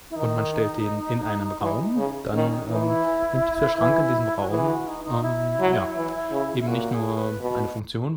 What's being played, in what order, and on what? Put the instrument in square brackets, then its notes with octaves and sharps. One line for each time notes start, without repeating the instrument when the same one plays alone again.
[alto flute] E4
[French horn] D#3 [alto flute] D#4
[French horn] E3
C#3
[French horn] D#3 [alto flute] C#4
[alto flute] D#4
[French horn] E3 [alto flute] D#4
[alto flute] E4
[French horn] E3
[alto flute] F#4
[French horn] E3 [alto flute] G#4
[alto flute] F#4
D#4
D#4
E4
[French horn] F#3
E3
C#3
[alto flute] E4
[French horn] A#2 [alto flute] F#4
[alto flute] G#4
B4
[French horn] B2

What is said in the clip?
und man stellt den in einen Raum, dann ähm, nimmt dieser Schrank in diesem Raum ähm, ja, eben nicht nur eine Funktion